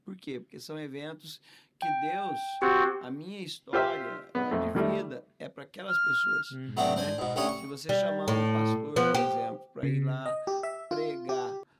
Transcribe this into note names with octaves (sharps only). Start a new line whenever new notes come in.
G5
C4 F#4 G4
F4 G4 C5 E5
B3
F2 A3
D#3 G3 A3
F6
F#3 A3 B3 C4 D4
D4 C5 G#5
G#2 B2
D3 G3 A3 C#4 G#4 C#5
C#6
G3
A2
F3 B3
G4
C#3
D#5
G4
E5
F4
G4